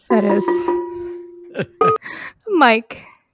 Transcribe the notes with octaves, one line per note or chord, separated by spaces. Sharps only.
F#4
F4
F4
F4
A4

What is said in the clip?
That is. Mike,